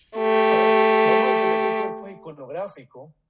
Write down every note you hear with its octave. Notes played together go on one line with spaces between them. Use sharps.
A3 G4